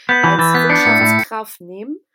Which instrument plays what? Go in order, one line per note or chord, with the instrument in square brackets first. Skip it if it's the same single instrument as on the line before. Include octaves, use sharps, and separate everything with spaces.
[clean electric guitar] B3 [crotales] G6
[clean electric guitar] E3
[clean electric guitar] E3 [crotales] A6
[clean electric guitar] B3 [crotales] B6
[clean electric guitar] D4 [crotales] C#7
[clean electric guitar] A2 [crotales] C#7
[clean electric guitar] A2